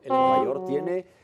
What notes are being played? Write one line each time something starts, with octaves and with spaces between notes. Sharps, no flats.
C4
F#3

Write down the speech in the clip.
En la mayor. mayor. tiene,